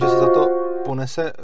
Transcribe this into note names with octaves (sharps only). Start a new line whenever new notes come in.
F4 F#4 C5 D#5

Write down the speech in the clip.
že si za to ponese